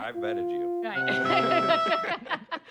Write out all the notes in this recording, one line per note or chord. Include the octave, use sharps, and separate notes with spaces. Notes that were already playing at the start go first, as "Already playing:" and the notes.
F4
C3 F#5
E5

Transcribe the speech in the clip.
I vetted you. Right. I